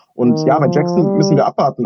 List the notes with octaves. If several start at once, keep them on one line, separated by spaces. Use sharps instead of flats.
D#3
F3
G3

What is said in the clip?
Und ja, bei Jackson müssen wir abwarten.